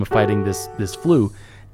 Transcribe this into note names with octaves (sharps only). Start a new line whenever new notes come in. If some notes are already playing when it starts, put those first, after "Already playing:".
F#4 G4 A4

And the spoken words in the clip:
of fighting this this flu,